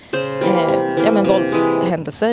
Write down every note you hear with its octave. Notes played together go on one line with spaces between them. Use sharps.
C#3 C5
E3 G3 A#3
C3
E3 A#3
C3
E3 G#3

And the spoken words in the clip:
eh, ja, men våldshändelser.